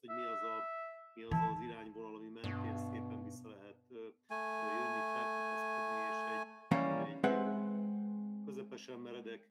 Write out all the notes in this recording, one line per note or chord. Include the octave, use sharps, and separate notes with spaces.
E5
E3 E4 A5
G2 B2
A3 G#5
E3 G3 A#3 C#4 C#5
G#3 C4 B4 E5 F#5